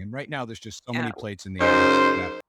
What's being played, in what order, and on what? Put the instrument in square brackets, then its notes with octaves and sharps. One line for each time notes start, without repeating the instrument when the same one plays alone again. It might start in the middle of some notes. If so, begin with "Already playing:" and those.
[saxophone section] F#2 C#3 D#4 [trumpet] C5